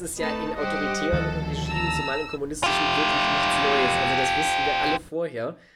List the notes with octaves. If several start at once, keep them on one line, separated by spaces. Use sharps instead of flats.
A3 C4 D#4 B4 A5
G3 G4 C5 D#5 F#5
D2 D#3 F3 A4
A5 A#5 E6
F4 G4